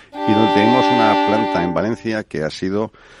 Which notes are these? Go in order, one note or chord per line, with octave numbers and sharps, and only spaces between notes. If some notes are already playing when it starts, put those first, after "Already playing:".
D4 G4